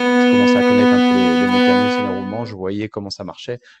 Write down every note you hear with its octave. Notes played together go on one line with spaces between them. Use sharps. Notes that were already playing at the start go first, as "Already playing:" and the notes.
Already playing: B3
B3
B3